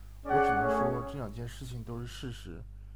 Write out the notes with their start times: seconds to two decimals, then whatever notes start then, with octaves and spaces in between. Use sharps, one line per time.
0.24 C#4 G#4 D5 F#5
0.58 A3 C#4 G#4 C#5